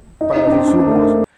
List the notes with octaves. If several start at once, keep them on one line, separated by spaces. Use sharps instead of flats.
D#4
D#4
D4
C4
D4
D4
A3
A#3